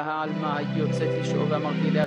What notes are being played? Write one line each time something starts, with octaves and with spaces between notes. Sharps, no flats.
C3 E3 G3 C4 B4
A#4